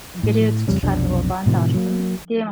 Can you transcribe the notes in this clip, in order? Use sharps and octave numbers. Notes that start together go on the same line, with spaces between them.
A2
F2 C#3 G3 C#4
B1 F2 C3 D4
A2 C3 D#3 F3
F#3 A#3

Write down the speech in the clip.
Гэрээ туцлахаар нөгөө бонда олдно. Тийм